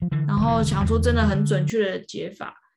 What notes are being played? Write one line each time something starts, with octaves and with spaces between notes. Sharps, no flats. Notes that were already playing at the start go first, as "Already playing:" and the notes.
F3
D3 E3
E1
D3
E3
D3
E2 E3
D3
D3 F3
D3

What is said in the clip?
然后想出真的很准确的解法，